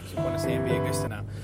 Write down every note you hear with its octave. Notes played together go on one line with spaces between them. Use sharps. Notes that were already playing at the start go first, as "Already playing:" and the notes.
D2 E4
C3 E3
D2 B4